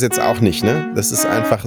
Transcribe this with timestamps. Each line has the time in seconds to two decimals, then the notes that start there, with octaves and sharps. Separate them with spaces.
0.11 A#3 F#4
0.62 F#4
1.15 C#4 D#4